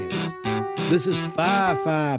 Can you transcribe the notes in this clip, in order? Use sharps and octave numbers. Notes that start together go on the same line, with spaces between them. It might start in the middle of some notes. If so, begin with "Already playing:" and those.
Already playing: F#4
E3 G3
A2 G4
E3 G3
E3
G3 A#3
G4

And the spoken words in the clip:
is, this is far far